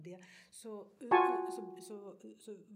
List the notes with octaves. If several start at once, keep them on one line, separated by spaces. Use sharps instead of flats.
F4 F#4 G#5 A5 C#6